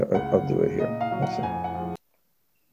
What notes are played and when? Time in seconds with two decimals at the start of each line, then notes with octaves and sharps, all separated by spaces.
0.14 C#2 F#5
0.46 C#3 G#3
0.79 A#2 D#5
1.01 F5
1.12 F#3
1.22 F#5
1.43 F2 G#5
1.64 F#5
1.75 F3 G#3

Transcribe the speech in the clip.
I'll, I'll do it here. One second.